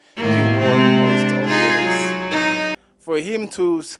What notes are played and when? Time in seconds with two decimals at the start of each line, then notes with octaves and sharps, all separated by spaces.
0.17 A2 D#3 A#3
0.60 C3 G#3 C4
1.07 D4
1.45 D#4 F4 G#4
1.82 F#3
2.31 D#4